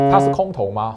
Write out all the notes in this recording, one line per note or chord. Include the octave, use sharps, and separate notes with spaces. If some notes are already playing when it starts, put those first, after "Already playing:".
Already playing: C#3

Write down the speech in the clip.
它是空头吗？